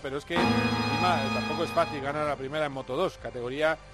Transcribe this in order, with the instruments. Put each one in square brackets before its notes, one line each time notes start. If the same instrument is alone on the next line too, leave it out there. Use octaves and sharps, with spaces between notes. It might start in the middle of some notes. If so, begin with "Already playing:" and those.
[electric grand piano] E2 A#3 B3 [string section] A2 G#5 D#6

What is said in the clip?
pero es que encima tampoco es fácil ganar a la primera en Moto 2, categoría